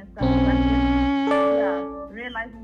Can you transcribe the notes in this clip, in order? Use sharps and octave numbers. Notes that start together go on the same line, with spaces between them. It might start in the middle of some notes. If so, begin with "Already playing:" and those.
B1 C4 C#4
A4 D5